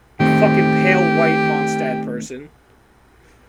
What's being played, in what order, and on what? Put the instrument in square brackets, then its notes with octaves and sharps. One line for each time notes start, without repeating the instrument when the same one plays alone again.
[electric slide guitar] D#3 A3 C4 [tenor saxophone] G4